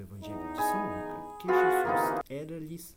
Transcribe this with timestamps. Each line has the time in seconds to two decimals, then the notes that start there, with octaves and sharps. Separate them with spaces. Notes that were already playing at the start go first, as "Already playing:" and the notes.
0.22 E2 D#4
0.58 G#4 G#5 B5
1.48 B3 F4 F#4 G#4
1.85 D2 C3 E3 A#3 B3 D#4